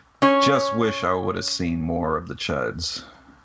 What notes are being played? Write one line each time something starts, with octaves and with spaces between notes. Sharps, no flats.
C#4 C#5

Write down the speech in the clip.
Just wish I would have seen more of the Chuds.